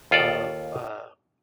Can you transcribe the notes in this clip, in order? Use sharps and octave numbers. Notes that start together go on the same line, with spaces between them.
D#2 F4 A4 D5